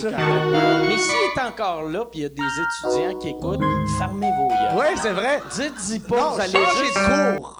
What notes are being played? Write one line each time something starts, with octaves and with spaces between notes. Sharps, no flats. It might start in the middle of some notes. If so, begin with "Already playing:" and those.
D#3 F#4 A5 C#6
D#4 E4 F5
C#6
D5 B5
A#5 F6 G6
D#4 F#4 B4
D#2 C4
D2 G#2 D#3 C5 C6 G#6
F#5
B4 F#5 B5 F6
G4
A#3 G4 A#4 C5
D#5 E5
C#5
G3